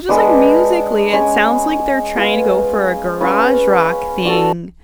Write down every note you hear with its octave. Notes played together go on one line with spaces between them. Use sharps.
G#3 B3 D4
G#3 C#4 G#4
G#3 B3 F4 G#4
C#4 F4 B4
D4 F#4 A4